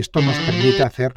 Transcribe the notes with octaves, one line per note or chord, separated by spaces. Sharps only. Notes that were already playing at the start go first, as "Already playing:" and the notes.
C#3
D3
E3
F3
G3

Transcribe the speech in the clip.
esto nos permite hacer